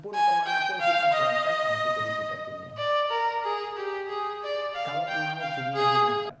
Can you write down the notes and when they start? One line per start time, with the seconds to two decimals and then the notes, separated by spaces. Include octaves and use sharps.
0.14 G#5
0.47 G5
0.80 F5
1.12 D#5
2.78 D5
3.11 A#4
3.44 G#4
3.77 G4
4.09 G#4
4.43 D5
4.75 F5
5.08 G5
5.41 F5
5.74 G#4